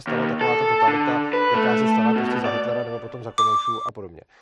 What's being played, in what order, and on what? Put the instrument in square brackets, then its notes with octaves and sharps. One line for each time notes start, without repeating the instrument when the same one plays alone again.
[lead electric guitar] D#2
A4
D3
B4
A3
B2
D5
[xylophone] D6